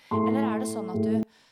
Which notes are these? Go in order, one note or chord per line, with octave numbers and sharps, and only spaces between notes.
A2 C6
A2